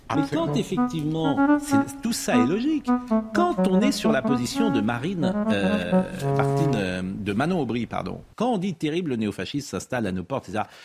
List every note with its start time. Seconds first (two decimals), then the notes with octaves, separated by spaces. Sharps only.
0.15 C#4
0.46 D3
0.77 B3
1.24 C#4
1.36 C#4
1.47 D4
1.71 C#4
2.33 B3
2.88 B3
3.11 A3
3.35 G#3
3.58 F#3
3.73 F#3
3.81 G#3
4.05 A3
4.24 A3
4.28 B3
4.52 C#4
5.21 F#3
5.33 G#3
5.45 A3
5.63 F#3
5.69 G#3
5.92 F#3
6.15 C#3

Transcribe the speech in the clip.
Mais quand effectivement, tout ça est logique, quand on est sur la position de Marine, euh, Martine, euh, de Manon Aubry, pardon, quand on dit terrible néofasciste s'installe à nos portes, etc.,